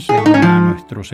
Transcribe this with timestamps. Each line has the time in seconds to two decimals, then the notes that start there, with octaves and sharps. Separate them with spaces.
0.09 G#4
0.17 A3
0.26 D#4
0.34 C#4
0.42 F3